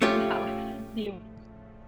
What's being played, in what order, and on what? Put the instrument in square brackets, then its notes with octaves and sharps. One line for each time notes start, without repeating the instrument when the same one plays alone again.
[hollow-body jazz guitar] A3 C#4 F4 G4